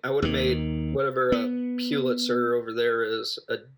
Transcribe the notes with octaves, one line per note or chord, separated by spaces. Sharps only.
D#2 D#3
B3